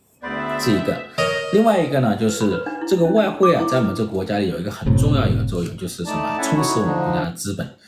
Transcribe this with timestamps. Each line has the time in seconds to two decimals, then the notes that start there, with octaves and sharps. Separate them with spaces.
0.23 D2 G#2 B3 B4 C5 D5 E5
1.18 A#4 C#5 D#5
2.28 B4
2.41 B5
2.52 B4
2.66 D4
2.81 E4
3.05 C#4
3.16 D4
3.43 D6
3.59 E4
3.73 B4
4.86 F#1 A2 C3
6.06 A3 D#4 D5 A5
6.38 C#4 E4 A4 E5 F#5 G#5
6.56 D#4 E4 F#4 C#5
6.84 D3 F3 D4 D#4